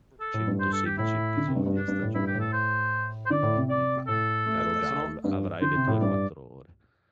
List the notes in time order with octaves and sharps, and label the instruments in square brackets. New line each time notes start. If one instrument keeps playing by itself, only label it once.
[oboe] A4
[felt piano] A2
G2
[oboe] C5
A4
G4
[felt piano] A2 [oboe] E4
[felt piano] D3
C3
G2
G2
[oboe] D4
[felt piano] G2
A2
[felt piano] G2 [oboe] E4
[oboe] G4
[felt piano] A2
[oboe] A4
C5
C5
[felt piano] D3 [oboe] D5
[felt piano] A2
C3
[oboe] D5
[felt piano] A2 [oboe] A4
[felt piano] A3
G2
[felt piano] D3 [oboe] C5
[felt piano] C3
A2
[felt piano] G2 [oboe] D5